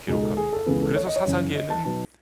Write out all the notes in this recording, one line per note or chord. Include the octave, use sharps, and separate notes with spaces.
C#2 B2 G#3 D#4 G#4
A4
G#4
A4
C#2 C#3 E3 B3 G#4
A4
C#5
D#5
C#5
F#2 C#3 E3
D#5
A5
B2 F#3 B3 D#4 A5